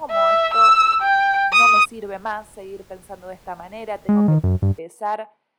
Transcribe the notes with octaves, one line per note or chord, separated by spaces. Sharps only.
E5
E6
G5
D#6
G#3
D#3
F#2
G2